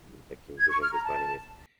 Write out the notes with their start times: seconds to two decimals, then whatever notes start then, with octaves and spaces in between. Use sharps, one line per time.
0.58 G#6
0.70 C#6
0.81 F6
0.92 A#5
1.04 A5